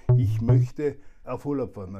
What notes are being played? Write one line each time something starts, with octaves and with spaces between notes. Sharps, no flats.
B2
G2
A2
B2